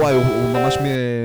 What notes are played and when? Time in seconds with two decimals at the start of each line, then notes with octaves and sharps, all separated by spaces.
0.10 E4 G4 A4
0.55 C4 D5 F#5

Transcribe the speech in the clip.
וואי, הוא הוא ממש